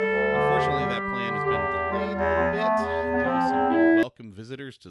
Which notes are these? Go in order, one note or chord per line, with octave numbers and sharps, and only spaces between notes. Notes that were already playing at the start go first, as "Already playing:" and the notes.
Already playing: G3 A4
D2
D3
E2 G4
G3
G3
D3
E2 G4
E2
G3 F4
E2
F3 B3
A3
E2
E2
B3
F3 C4
E2
E2 E4